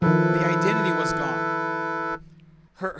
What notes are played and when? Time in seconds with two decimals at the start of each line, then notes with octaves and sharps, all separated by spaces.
0.02 D#3 F3 E4 A4 B4